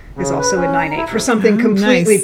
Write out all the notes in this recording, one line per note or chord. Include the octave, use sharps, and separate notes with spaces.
C#3
B4
C#4
A#5
E4
C3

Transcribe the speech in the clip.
is also in 9-8 for something completely nice.